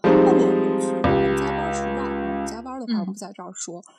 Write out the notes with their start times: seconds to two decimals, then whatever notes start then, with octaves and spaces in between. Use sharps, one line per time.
0.04 F3 G3 G#3 C4 D#4
1.04 C#2 G4